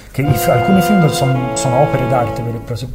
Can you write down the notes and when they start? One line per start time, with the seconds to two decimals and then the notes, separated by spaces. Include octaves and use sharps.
0.24 F3 B3 F5
1.34 E3 A3 C#4